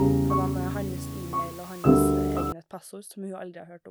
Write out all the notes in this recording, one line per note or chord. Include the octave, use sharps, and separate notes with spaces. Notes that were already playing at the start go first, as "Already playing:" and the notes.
Already playing: E2 C#3 G3 A#5
C#6
C#6
D2 D3 G3 A#3 E6
E6